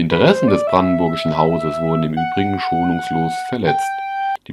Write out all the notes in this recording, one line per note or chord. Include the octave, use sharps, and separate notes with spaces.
B4
C5
D5
E5
F#5
G5